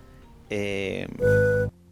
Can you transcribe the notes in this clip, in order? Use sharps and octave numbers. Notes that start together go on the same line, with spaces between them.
G#1 B4